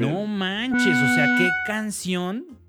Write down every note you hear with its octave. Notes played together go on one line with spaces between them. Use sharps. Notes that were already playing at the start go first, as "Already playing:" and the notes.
B3 F#5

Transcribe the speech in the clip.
No manches, o sea, qué canción,